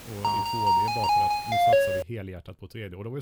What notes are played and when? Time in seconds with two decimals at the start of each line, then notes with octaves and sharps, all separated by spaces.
0.25 A#5
0.46 A#5
0.67 A#5
0.88 G#5
1.04 A#5
1.09 G#5
1.31 G#5
1.52 F5
1.73 C#5